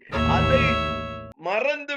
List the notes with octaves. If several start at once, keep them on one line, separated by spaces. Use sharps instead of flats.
A1 D#2 C#5 E5